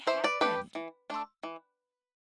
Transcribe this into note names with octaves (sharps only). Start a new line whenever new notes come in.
E3 C5 E5
B4 D5
A3 D4 G4 B4
E3
A3 D4
E3